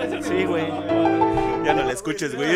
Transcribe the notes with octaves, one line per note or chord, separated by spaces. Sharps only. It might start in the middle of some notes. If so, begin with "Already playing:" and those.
Already playing: G2 E3 D#4
G2 D#3
A2 E3 E4 E5
G4 G5
A4 A5
G4 G5
A2 E3 A4 A5
G4 G5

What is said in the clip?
Sí, güey. ya no la escuches, güey.